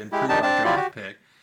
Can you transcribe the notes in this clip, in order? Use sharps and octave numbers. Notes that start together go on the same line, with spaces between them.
G#3 E4 G4
F2 D#3 D4 D#4 G4 A5
C4 D4 A5
F3 F#3 E4 F4 G4 D5
F#4 G4